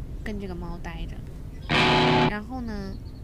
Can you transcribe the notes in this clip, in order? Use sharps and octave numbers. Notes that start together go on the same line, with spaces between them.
D#2 B2